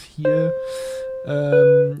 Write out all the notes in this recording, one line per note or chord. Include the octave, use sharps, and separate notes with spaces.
C5
B4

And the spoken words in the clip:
hier ähm,